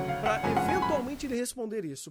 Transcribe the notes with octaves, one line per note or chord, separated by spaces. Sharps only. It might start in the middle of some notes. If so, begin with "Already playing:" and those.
Already playing: D2 C#3 F#3 C#4 F#5
F5
F#5
F#1 F2 C#3 G#3 C#4 G#5
F#5
G#5
B5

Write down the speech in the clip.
para eventualmente ele responder isso.